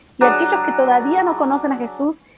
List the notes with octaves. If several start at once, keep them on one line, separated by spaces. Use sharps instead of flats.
F#3 D4 G#4